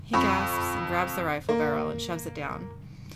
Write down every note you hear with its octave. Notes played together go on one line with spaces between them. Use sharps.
F2 B5 C#6
A#3